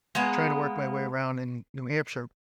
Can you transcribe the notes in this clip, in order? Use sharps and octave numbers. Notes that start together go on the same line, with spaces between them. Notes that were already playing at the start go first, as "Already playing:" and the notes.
G#3 A#3 B3 A#4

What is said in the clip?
trying to work my way around in New Hampshire